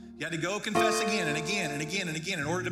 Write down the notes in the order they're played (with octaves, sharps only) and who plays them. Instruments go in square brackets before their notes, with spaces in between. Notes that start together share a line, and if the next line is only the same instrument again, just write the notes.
[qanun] A3 D#5 [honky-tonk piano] F4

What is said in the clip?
You had to go confess again and again and again and again in order to